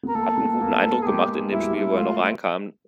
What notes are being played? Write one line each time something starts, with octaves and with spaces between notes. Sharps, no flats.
B3 A#4
A#3 A4
B3
A#3
G#3
G#4
G#3 G4
G3 E4
F#3
G3
E4
G#3
A3 F4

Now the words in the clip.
hat einen guten Eindruck gemacht in dem Spiel, wo er noch reinkam.